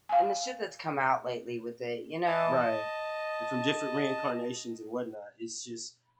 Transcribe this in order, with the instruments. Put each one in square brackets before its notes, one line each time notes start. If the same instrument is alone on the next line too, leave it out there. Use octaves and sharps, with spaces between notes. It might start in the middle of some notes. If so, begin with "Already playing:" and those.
[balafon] F5 G#5
[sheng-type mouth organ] D#5 A5